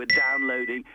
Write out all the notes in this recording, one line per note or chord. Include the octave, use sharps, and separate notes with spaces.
B6